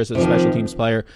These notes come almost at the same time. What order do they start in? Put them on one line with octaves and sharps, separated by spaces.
C3 F3 D#3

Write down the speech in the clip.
as a special teams player.